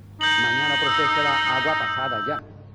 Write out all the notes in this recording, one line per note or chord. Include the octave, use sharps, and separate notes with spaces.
D#4 G6 F#7
E6